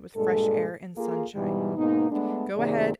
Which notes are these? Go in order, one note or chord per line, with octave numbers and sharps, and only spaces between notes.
G2 A#2 G#3 A4
A#3 F4 G#4 A4
G#2 B2 E3 G3
G#2 B2 A#3 B3 D#4
G#3 A3 B3 D4
F#2 C3 D#3 A#3 G#4 D5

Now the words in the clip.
with fresh air and sunshine. Go ahead